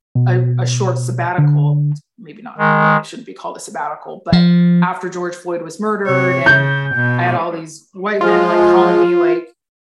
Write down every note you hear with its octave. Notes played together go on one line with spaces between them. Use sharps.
B2
D3
D#3 G#3
F3
C3 C#5
C#3 G6
B2
F3 G#3 F4